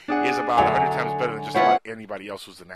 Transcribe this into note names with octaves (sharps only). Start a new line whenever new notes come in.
D4 G#4 F#5
D3 F#3 A3 G#5
B3 C#4 E4 F4 C5 C#5 F#5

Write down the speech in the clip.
is about a hundred times better than just about anybody else who's an Oh.